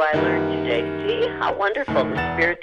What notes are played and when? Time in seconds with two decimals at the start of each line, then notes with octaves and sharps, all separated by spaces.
0.13 F#2 D#3 E3 G3 A#3
1.88 F#1 A2 D#3
2.15 E1 E2 F#5 A6 E7